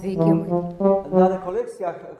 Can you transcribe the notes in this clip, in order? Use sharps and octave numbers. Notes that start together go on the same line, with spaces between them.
E3
F3
G3
F#3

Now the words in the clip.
veikimui. Na rekolekcjach,